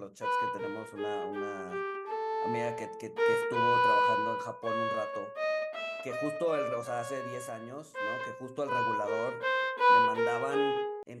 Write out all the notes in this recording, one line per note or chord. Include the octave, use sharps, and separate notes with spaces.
B4
A#4
G#4
G4
G4
A4
A#4
B4
C#5
D#5
E5
D#5
D5
C#5
C5
B4
A#4
C5
B4
A#4
G#4